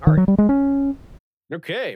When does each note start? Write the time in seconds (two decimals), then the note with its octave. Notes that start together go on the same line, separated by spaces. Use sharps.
0.07 D#3
0.17 F#3
0.28 G3
0.38 G#3
0.49 C#4